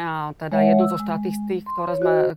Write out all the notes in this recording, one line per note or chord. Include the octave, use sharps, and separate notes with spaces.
G#3 C#5 E5 F#5
E6
G#3
C6
C#5
F#4 C5 D#5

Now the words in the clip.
a teda jednu zo štatistík, ktoré sme,